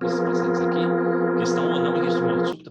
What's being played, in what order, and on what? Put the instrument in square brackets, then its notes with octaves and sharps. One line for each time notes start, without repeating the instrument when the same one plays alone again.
[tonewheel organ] F3 B3 C4 F4 G#4 A#4